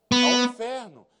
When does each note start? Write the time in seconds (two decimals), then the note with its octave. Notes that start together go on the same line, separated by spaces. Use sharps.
0.12 B3